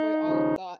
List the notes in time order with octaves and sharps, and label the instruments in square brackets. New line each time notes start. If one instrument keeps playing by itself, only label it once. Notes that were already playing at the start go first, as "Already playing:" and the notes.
Already playing: [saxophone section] D#4
D#2 C#3 F3